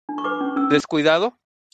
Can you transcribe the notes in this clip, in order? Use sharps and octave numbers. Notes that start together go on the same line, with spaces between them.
D4
C#6
B4 D6
C#4
C#4 E6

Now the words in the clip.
descuidado